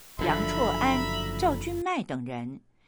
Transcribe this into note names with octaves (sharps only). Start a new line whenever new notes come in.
F#1 D3 F3 E5 A#5 B5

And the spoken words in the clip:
杨绰安、赵君迈等人，